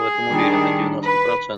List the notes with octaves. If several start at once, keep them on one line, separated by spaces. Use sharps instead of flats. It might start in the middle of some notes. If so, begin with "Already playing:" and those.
Already playing: G#4
D#3 G3 D4
B4